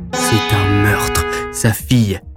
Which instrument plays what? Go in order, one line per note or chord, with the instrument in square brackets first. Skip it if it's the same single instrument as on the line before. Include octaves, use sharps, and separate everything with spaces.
[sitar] B3 [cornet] G#4